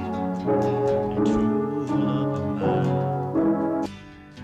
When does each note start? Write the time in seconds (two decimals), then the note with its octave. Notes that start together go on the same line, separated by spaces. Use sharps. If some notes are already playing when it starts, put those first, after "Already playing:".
Already playing: F#2 A3 C#4 F#4
0.44 B2 G#3 D4 G#4 C#5
1.17 A3 D4 G#4
1.89 C#3 G#3 D4
2.61 C#3 F#3 B3 F#4 B4
3.33 E3 G#3 C#4 E4 B4